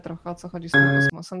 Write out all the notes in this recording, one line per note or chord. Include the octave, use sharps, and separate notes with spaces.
C#3 G#6